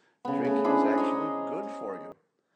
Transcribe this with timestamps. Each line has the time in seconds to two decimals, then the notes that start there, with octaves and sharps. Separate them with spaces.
0.25 C#3 B3
0.45 C#3 A3
0.64 D4 E4 G#4 C5
0.98 D#5 G#5 A#5 C#6